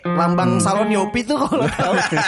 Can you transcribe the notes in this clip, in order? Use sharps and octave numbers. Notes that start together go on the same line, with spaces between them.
F3
G#3